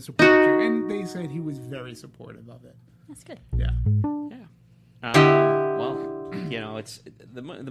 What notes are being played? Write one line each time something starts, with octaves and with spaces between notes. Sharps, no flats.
D#4 F#4
A#1
G#2
D4
D3 E4 G4 D#5